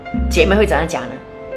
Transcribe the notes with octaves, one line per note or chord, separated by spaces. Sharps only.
C2 F#3 A3 B3